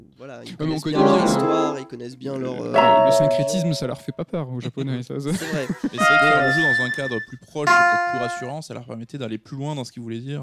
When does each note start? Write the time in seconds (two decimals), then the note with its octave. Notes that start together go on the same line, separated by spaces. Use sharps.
0.95 F#3 G#3 C#4 D4 F4 G4
1.17 E3 G#3 A#3 C4 E4 F4
1.33 C4 E4 G#4 A4
2.74 C#5 E5 A#5
5.99 D#5 F5
6.41 A6
7.67 F4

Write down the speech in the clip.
voilà, ils mais on connaissent connaît bien leur bien le- histoire, ils connaissent bien leur. euh, le, le leur syncrétisme, ça leur fait pas peur aux Japonais. C'est vrai. Et c'est vrai que Mais, faire euh, le jeu dans un cadre plus proche et peut-être plus rassurant, ça leur permettait d'aller plus loin dans ce qu'ils voulaient dire.